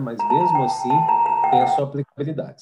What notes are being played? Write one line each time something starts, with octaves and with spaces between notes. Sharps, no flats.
A#5
A5
A#5
G5
A5
A#5
A#5
G5
F#5
G5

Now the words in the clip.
mas mesmo assim tem a sua aplicabilidade.